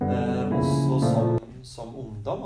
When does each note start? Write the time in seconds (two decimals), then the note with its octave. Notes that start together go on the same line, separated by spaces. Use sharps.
0.01 F#2 D3 G3 B3
0.51 C#3 F3 A#3 C#4 E4
1.02 A#2 F3 A3